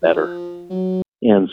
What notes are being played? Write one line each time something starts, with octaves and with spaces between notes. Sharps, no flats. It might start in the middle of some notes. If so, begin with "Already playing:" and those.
F3
F#3